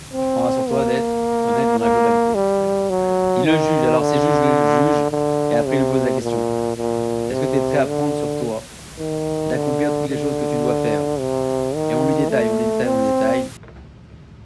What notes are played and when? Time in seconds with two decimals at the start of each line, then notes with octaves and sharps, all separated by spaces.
0.14 C4
0.69 A#3
1.79 A#3
2.35 G3
2.90 F#3
3.45 D#3
4.00 D3
5.11 D3
5.67 C3
6.22 A#2
6.77 A#2
7.32 C3
7.87 D3
8.98 D#3
9.54 D3
10.09 D3
11.19 C3
11.75 D#3
12.30 A3
12.85 C4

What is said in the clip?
tu prendras sur toi d'être honnête dans la globalité. Après, euh, Il le juge, alors ces juges le jugent, et après il lui pose la question. Est-ce que tu es prêt à prendre sur toi d'accomplir toutes les choses que tu dois faire? Et on lui détaille, on lui détaille, on lui détaille.